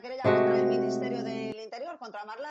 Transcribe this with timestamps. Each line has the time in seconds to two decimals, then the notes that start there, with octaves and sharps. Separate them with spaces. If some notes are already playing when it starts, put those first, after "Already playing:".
0.24 C3 G#3 A3 F#4